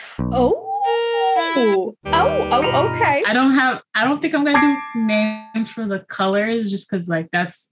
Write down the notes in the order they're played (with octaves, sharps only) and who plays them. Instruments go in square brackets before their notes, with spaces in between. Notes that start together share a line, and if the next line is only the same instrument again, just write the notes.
[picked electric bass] B1
[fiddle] A#4
E4
[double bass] D#2 [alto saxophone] G3 [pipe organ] D#4 B4
[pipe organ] G2 F4 F6 [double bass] B2 [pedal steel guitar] D#4 A#5 B5
[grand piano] A5 D6 G#6 A#6 C7 D7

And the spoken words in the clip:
Oh, oh, oh, okay. I don't have. I don't think I'm gonna do names for the colors, just because like that's.